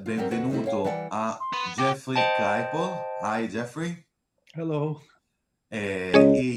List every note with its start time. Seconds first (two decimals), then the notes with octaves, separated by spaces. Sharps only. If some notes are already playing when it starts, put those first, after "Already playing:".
0.06 F4
0.17 F#3 G3 C4 G4 A#4
0.31 F2 D3 F#4 B4 F#5
0.50 D#3 G3 A3 C4 E4
0.66 C#5 F5 G5
0.84 E3 G3 D5 F#5 G5
1.40 C6
1.53 B3
1.78 F#4 G5 D6
2.16 C5 D#5 G5 A5
6.14 C#2 G#4 C#5 D#5